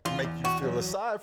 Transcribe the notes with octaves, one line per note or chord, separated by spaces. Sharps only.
E2 F4
E2
E2 F#4
F#3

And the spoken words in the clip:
make you feel aside